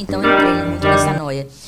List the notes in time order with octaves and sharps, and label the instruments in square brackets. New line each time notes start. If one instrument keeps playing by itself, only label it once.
[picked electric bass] G2
[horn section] D#3 G3 [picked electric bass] D4
[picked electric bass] D4
F2
F2
[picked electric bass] D3 [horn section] D#3 G3
[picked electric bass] D3